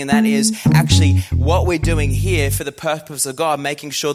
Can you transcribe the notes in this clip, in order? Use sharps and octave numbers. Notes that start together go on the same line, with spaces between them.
A3
D3 D#3 A#3
F#2 C#4
E1
G1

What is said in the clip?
And that is actually what we're doing here for the purpose of God, making sure